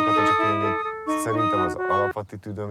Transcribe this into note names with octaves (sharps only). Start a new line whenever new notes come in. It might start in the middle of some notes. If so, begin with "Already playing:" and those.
Already playing: D#4 D#6
A4
E4
A4
A4
D#4 C#6
D#4 C#6
D#6
F#4
F#4
C#6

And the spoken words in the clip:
akartam csak kinyögni, hogy szerintem az alapattitűdöm